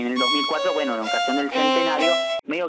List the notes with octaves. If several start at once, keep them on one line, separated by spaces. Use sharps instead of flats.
C#6
C#5
F5
C4
E5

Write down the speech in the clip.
en el 2004, bueno, en ocasión del centenario, medio